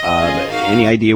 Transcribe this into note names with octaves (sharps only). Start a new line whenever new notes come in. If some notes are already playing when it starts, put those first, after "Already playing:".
Already playing: D#5
C#4 F4 G#4
A#3 D#4 F#4 F5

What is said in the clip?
Uh, any idea